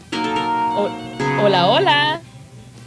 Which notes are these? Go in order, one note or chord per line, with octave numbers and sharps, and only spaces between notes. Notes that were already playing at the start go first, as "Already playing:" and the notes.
F#3 A#3 D#4 A#4
A4
A#4
C#3 F#3 B3 G#4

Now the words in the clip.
O- hola, hola.